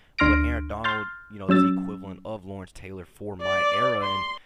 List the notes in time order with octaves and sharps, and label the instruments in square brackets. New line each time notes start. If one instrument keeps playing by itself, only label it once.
[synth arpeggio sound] D2 D4 C6 F6 A#6 D7
C6 F6 G6 A6
F#3 C#4 E6 A6
[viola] D5
C6